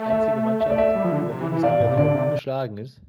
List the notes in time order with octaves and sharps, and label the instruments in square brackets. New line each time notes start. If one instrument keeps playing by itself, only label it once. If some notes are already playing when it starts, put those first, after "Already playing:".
Already playing: [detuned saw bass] A3
[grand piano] E5
E5
D5
E5
[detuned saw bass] G3
F3
D3
C3
E3
E3
[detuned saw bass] C3 [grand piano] D5 F5
[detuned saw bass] A2
C3
[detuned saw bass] D3 [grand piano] D5
[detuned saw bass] C3